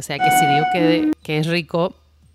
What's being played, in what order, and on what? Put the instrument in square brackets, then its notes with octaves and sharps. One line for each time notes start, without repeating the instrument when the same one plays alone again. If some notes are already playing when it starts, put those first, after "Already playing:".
[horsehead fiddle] F#5
D#4